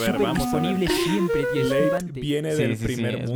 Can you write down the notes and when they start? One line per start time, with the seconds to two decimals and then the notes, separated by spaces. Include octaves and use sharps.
0.06 B3
0.16 C#4
0.26 D#4
0.37 B3
0.88 D#4
0.98 F4
1.08 D#4
1.19 F4
1.29 A#4
1.43 B4
1.56 A#4
1.70 C#5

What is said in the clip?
ver, súper vamos a ver. disponibles siempre, tío. Es Late viene Sí, del sí, sí, primer es mundo.